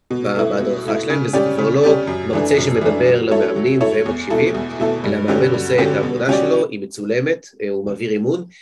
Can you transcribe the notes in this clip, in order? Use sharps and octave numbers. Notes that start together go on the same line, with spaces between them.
B2
A3 E4
B2
A3 E4
C#3
G3 C#4 G4 D5
C#3
G3 C#4 G4 D5
F#2
E3 A3 D4
F#2
E3 A3 D4
F#3
A3 E4 A4 C#5
F#3
A3 E4 A4 C#5
E2
B2 A3 E4 A4
E2
B2 A3 E4 A4
G2
D3 F#3 C#4 G4
G2
D3 F#3 C#4 G4
B2
F#3 C#4 G4 D5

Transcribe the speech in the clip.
בהדרכה שלהם, וזה כבר לא מרצה שמדבר למאמנים והם מקשיבים, אלא המאמן עושה את העבודה שלו, היא מצולמת, אה, הוא מעביר אימון,